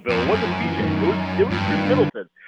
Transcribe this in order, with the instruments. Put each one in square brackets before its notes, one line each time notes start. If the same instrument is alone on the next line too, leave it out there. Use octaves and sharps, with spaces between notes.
[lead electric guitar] F2
F#2
[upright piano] F3
E3
D#3
[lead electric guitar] G2 [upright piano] F3
[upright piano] D#3
D3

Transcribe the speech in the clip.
Bill it wasn't PJ. It was it was Khris Middleton.